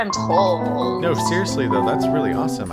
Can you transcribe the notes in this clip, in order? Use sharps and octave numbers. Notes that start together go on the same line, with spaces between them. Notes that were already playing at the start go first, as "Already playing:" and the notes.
C6
A2
A5
A2 B5
B3
F#3 C6
A2
A5
A2 B5
C4
F#3 B5
A5
G5
C3 F#5
E5
C3 G5
B3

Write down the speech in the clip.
I'm told. No, seriously though, that's really awesome.